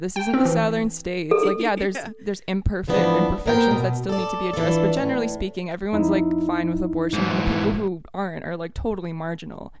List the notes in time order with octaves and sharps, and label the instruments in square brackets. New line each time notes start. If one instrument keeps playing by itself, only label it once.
[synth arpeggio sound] G5
C4
E3
[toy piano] A4
[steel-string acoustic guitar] G#2 E3 F3 B3 C#4 D4
A#3 B3 A#4 C5 G5
B2
A4 D5
E3 D4 F4 A4
A2
[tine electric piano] F2 D#4 E4
[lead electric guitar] G#2 E3